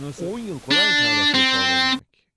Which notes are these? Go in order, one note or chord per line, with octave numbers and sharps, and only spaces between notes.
D4
C4